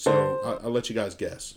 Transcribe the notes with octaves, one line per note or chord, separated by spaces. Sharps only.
D3 C5